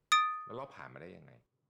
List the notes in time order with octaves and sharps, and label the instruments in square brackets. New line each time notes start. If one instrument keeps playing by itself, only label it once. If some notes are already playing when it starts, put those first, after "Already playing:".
[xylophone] D#6 A6 D7